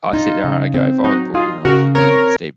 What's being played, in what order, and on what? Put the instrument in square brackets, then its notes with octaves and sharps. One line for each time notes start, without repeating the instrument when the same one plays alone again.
[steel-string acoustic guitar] D#4 [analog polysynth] F4
[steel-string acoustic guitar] C#3
C4
[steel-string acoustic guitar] F#3 [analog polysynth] D#4 F#4
[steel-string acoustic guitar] D#4 [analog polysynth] F4 G#4
[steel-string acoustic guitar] C#3 [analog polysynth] F#4 A#4
[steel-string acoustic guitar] C4 [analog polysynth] A#4 C#5